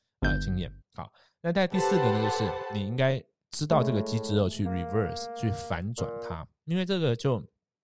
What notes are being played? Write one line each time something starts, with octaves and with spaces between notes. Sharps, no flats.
G1 G6
G4 A4 B4 C5 F#5 A5
A2 G#3 A3
A#3
A#2